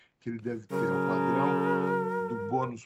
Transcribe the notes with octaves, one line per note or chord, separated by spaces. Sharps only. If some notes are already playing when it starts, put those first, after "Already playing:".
C#3 F#3 A#4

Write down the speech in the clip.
que ele deve ter? É o padrão do bônus